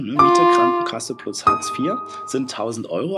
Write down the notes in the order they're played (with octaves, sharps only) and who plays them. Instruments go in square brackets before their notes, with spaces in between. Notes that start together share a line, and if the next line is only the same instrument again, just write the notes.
[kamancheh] F4 [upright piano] D6
[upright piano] D#6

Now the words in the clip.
Ne? Miete, Krankenkasse plus Hartz IV sind 1000 Euro.